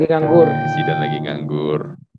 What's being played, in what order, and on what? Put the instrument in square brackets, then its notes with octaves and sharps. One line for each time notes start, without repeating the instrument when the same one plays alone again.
[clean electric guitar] D#2 [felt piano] A#2 A#3 D5 [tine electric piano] D3 [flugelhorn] G5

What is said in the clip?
lagi nganggur. Iya, Zidane lagi nganggur.